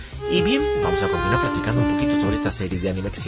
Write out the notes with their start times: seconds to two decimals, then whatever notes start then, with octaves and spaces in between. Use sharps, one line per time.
0.21 G#4
0.83 G4
1.13 F4
1.43 D4
1.74 D4
2.05 D4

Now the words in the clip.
Y bien, vamos a continuar platicando un poquito sobre esta serie de anime que se